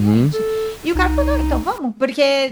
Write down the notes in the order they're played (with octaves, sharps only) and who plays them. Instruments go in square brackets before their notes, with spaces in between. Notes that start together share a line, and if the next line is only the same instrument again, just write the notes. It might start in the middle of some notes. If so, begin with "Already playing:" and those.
[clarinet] A4
[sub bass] C2 [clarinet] D#4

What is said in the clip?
cliente. E o cara falou: não, então vamos, porque